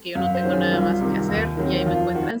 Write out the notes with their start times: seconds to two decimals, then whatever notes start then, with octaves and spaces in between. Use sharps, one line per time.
0.15 F#2 F5
0.35 C5
0.43 D#3 F#3 C#4
0.53 G#4
0.72 C2 F4
1.01 C3 D#3
1.29 D#2
1.57 D#3 F#3 C4
1.86 F2 F4
2.15 D#3 F#4